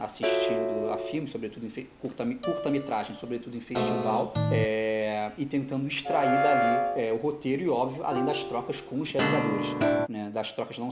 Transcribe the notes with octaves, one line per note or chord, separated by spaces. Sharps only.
F4 F#4 A4 C#5 E5
D5
G#2 B2 A3
A2 D#3 D4
C4 F#4 G#4 D5 F5
F4 G4
B2 D3 G#3 A#3
A2 D4 E4